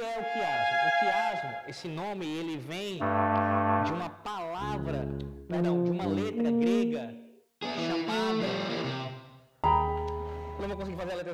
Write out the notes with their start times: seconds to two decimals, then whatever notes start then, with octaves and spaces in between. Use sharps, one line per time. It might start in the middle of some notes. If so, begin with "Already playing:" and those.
0.19 F5 G#5
3.00 G2 A3
4.59 C#2
5.50 F3
6.02 G2
6.34 A#3
7.62 B3 G#4
7.79 E3
8.08 A3
8.40 F3 G3
8.69 E3 A#3
8.84 C3
9.64 D#2 G#4 G5 A#5 B5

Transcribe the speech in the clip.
é o quiasmo? O quiasmo, esse nome, ele vem de uma palavra, perdão, de uma letra grega chamada Eu não vou conseguir fazer a letra